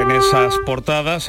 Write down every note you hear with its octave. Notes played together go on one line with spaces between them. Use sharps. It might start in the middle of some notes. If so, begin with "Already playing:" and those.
Already playing: G4